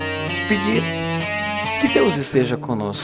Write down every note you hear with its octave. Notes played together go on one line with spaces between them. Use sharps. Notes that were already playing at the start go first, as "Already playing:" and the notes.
Already playing: D#3
F3
E3
G#3
A3
A#3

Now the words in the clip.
pedir que Deus esteja conosco.